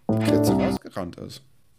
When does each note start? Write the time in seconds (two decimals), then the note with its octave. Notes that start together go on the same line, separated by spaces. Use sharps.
0.09 A2
0.28 A3 D4
0.47 C2